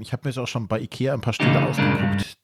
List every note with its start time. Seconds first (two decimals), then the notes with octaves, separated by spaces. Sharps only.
1.40 C#3 E3 A3 D4 D#4 G4
1.78 G2 A#2 C#3 G#3 A#3 D4
1.99 G2